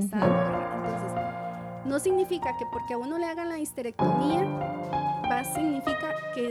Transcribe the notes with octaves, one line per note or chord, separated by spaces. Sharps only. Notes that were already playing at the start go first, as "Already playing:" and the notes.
A#1 A#2 F3 C#5
F5
F5
F5
G5
A#5
A#5
G1 G2 F3 G#5
G5
F5
G#5
G5
F5
D#5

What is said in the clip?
está dando guerra. Entonces, no significa que porque a uno le hagan la histerectomía, va significa que